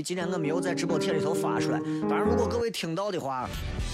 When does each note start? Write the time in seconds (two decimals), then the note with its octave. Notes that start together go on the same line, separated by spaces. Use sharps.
0.21 G3
0.44 C#4
0.67 D#3
0.89 G3
1.12 G3
1.35 D#3
1.57 D#3
1.79 D#3
2.02 G#3
2.25 F2